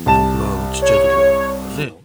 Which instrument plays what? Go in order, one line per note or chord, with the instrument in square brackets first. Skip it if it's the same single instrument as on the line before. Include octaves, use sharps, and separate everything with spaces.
[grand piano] C2 A5 E7
[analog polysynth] C#5